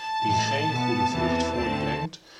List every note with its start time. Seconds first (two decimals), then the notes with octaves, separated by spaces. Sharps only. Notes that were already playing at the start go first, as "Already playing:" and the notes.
Already playing: A5
0.23 A2 E3 G#3
0.67 B2 B3
1.12 E2 C3 E3
1.54 D2 D3 A3 C4 A5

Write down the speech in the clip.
die geen goede vrucht voortbrengt,